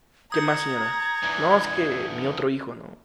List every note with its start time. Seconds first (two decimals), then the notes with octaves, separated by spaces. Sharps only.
0.32 A#5 D#6 G6 G#6 C#7
1.23 D3 E3